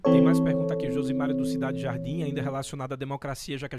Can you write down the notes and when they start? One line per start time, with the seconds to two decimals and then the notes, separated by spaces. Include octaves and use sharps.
0.05 E3 C4 A4 C#5